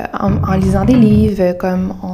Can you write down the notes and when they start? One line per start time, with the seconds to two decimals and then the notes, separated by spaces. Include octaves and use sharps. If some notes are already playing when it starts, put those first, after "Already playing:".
0.27 F1 F#2 D3 F3
0.47 E2 D#3
0.62 F1 D#2
0.83 C2 B3
0.96 C#3 F#3 G#3
1.10 E2 A#2 C#3